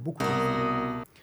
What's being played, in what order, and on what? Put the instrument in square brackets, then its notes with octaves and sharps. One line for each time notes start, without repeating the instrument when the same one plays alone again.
[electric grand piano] C2 [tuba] B2 [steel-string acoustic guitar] F#4 A#4 [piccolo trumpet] D#6